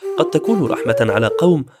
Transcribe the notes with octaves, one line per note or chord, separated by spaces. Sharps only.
G4
F4
G4
G4
E4
A#4
C#5
A#4
A4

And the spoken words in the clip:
قد تكون رحمة على قوم